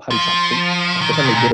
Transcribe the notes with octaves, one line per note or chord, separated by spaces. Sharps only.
F3
D#3
D#3
C3
A#2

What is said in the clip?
hari Sabtu. Sabtu kan libur